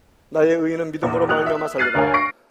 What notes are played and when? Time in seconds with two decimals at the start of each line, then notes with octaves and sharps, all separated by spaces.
1.03 E2 A#2
1.29 A#1 F#4 D#6 F#6 F7
1.46 E5
1.78 F6 F#6 A6 C7 D#7
1.95 D2 G2 A#4 C#5 F5 G#5
2.14 C#6 A#6 C7 D7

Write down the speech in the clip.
나의 의인은 믿음으로 말미암아 살리라.